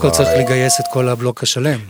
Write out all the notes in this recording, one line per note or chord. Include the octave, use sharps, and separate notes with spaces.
E5
B4
F5
C#6
F5